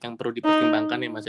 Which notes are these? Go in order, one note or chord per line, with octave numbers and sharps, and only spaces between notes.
D#4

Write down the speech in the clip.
yang perlu dipertimbangkan ya Mas